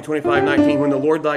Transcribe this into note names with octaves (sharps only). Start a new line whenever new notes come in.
F4
G4
E4
D4
D4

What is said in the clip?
25, 19, when the Lord thy